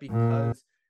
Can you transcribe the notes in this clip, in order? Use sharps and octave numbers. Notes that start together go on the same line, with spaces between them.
A#2